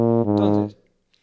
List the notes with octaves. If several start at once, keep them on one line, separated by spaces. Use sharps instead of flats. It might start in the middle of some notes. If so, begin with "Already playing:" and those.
Already playing: A#2
G#2